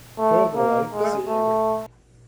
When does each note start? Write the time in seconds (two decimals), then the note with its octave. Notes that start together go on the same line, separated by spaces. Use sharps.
0.18 A3
0.56 A#3
0.92 G#3
1.28 A3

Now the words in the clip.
Puro drogadicto. Sí, güey.